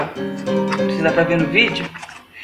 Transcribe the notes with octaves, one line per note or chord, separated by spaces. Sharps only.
C3 D#3 G3 C#4
C3 D#3 G3 C4 C5
A#4
A#4
C3 G3 C#4 C5
C3 F3 A#3 C#4 C5
F3 A#3 C#4
A#3 C#4 A#4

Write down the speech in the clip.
Não sei se dá pra ver no vídeo.